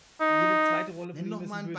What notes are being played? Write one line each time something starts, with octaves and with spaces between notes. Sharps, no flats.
D#4